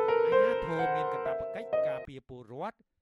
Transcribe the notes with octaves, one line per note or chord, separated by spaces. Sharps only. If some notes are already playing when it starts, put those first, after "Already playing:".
Already playing: A4 B4
A#4
C5
F#5
E5
D#5